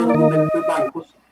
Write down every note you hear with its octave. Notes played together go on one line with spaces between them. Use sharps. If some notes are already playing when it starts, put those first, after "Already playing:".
Already playing: A#3
D5
D#3 D#5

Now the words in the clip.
de los diferentes bancos